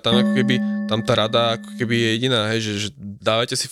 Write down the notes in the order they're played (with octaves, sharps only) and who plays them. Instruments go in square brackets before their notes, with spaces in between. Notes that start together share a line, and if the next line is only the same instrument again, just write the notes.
[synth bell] G#3 A6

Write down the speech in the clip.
tam ako keby, tam tá rada ako keby je jediná, hej, že, že dávajte si